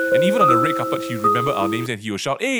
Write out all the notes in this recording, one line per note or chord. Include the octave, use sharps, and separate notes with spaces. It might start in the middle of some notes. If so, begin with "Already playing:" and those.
Already playing: E4 C5 F#6
C5
D#6
E4 E6
E4
G#4 D#6
E4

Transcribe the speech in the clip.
And even on the red carpet, he remembered our names and he would shout, "Hey,